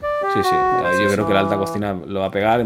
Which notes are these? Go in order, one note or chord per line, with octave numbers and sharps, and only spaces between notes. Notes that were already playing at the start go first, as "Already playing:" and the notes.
D5
G4
F#4
C5
E3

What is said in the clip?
Sí, sí. Ah, Yo sí, creo sí. que la alta cocina lo va a pegar.